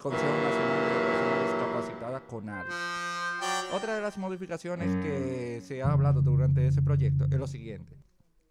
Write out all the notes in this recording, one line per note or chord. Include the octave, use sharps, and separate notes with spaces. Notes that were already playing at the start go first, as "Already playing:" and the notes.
G2 A#2 E3 F#3
C5
F3
F#3 D5 G5
F#2
F1 C#3 E3